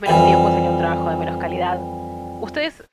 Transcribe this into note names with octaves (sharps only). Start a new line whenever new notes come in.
F2 E3 G3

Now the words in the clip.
menos tiempo, sería un trabajo de menos calidad. Ustedes